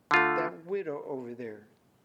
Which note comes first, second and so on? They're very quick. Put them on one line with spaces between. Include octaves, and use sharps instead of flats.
D3 F4 A3